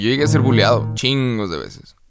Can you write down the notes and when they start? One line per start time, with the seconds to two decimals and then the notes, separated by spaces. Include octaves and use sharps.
0.17 A2 D#3